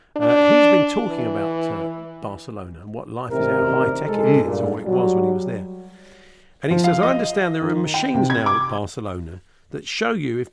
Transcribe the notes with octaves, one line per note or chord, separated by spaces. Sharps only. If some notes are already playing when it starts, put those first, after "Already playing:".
D4
E3
A1 C3 D#3 G3 A#4
G#3 A4
G2 A#2
F#3 G3
F3
F5
D#5
D#3
G5
C3
G#6
D6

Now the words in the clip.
uh, he's been talking about uh, Barcelona and what life is, how high tech it Mm. gets, or it was when he was there. And he says, I understand there are machines now at Barcelona that show you if